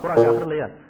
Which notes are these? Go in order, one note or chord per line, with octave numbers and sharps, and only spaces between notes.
A#2